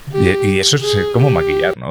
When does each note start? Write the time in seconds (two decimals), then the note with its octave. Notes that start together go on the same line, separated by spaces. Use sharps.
0.12 G4
0.82 G#4
1.18 G4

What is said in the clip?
Y, y eso es como maquillar, ¿no?